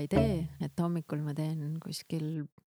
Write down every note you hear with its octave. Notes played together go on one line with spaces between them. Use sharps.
D#2 C#3 E5